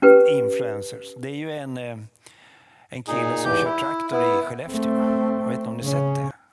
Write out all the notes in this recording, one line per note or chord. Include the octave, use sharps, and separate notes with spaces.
C#4 G4 B4
A#2 D#4 G#4
E2 G#2 E3 G4 G6
E4
B3 E4
A3 C4
C#3 C#4